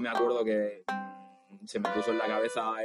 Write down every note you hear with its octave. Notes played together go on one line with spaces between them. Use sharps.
F#3 G4
C4
F4 B4 D5